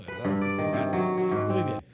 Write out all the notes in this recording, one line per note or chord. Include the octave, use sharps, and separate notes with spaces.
B4
G2
D5
D#3
C3
F#3
F#3
G#2
C4